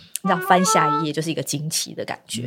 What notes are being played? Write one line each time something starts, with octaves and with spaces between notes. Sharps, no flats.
G4
F#4
G4
C#5
A4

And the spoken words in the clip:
你知道翻下一页就是一个惊奇的感觉。